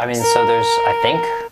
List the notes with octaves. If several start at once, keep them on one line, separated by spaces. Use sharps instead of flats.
A#4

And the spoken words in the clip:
I mean, so there's, I think,